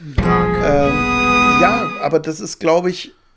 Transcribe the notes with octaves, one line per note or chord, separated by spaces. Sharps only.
E1 A#1 F3 G3 G#4
G#3 B3 G#4 B4 D#6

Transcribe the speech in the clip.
Dark. Ähm, ja, aber das ist, glaube ich,